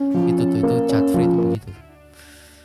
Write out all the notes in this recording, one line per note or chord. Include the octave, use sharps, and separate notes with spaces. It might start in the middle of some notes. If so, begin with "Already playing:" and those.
Already playing: C#4
F3
C#4
A#3
C#4
F3
A#3